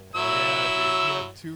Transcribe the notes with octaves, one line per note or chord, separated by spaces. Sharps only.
F#3 E4 E6